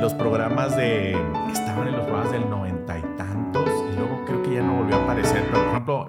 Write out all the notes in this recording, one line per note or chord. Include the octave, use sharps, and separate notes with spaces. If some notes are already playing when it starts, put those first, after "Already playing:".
Already playing: D3 E5
F#2 D5
D3 D5
E5
A3
D5
A3 B4
A5
A3
F#5
D3 B4
D5
F#2 A4
B4
B3
B3
D4
F#2
B4
B3 A4
B3
F#3
F#2
B1 B4
B1 A4
D4 B4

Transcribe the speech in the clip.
los programas de, estaban en los programas del noventa y tantos y luego creo que ya no volvió a aparecer, pero por ejemplo